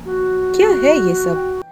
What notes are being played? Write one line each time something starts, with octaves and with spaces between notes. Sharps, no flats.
F#4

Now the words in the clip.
क्या है ये सब?